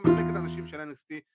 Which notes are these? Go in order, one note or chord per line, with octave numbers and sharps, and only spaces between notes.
E2 F4